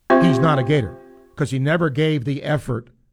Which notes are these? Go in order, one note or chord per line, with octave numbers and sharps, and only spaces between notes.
C4 F4 G4 C5 E5 C#6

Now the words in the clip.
he's not a Gator because he never gave the effort